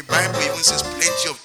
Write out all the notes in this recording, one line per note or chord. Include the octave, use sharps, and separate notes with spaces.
A#1 D#3 F#3 G#5 C6 D#6
A2 C4 C#4 D#4 F#4 G4
B4
D2 G4
D4 F4
C5 D5 D#5 A5 B5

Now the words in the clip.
Bible even says plenty of